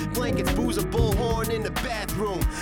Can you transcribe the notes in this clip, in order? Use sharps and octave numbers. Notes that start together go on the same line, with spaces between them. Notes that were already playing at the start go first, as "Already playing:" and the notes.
Already playing: G#2 D#3 G3
C#4
G2 D#3 F#3 C4
C#4
D#4
E4
F#4
F2 C3 E3 G3 G4
G#4
A4
A4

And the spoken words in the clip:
Blankets, booze, a bullhorn in the bathroom.